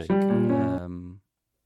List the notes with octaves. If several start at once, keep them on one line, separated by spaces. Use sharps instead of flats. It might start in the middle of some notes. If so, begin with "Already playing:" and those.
G3
A#2
C#4